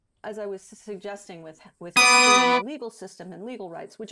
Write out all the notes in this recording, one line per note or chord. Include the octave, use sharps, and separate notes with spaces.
B3 B4 D6 D#6